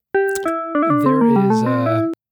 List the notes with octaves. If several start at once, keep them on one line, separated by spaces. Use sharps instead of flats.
G4
E4
D4
E4
D4
C4
A#3
G3
A3
C4
E4